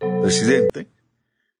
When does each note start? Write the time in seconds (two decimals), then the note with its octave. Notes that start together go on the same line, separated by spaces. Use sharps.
0.01 C3 F#3 B3 A4
0.43 A4
0.48 B4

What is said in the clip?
presidente,